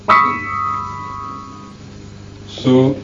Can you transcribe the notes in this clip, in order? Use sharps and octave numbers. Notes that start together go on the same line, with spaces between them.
B5 C#6 D#6 E6 B6 C#7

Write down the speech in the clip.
til. Så